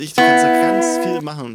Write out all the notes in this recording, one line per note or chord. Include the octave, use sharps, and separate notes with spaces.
B3 E4